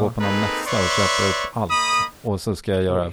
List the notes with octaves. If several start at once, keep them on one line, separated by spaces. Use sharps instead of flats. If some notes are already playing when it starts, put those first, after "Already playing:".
A#3 C4 D#4 G#4 A4 B4
B4 C#5 D5 E5 C6 C#6
A#3 D#5 B5 D#6